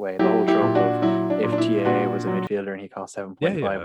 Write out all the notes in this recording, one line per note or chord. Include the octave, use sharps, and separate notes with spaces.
F#3 E4 G4
E4 G4
A#2
D4 F#4
F#3 E4
D4
A#2
D4
E4
A#2 D4 F#4
F#3